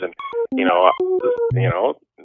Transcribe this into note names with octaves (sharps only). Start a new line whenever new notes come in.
C#6
A#4
C4
F#5
C6
F#4
B4
A#4
B2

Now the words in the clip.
and you know, you know,